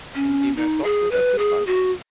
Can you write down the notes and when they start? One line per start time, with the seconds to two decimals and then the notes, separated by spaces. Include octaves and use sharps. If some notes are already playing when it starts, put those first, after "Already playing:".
0.15 C#4
0.57 D#4
0.84 G#4
1.11 B4
1.39 G#4
1.67 F#4